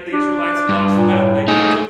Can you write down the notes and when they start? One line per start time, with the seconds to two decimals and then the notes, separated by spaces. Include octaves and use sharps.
0.12 D4
0.69 G2
0.97 A#2
1.10 A2
1.48 A3 D#4 G#4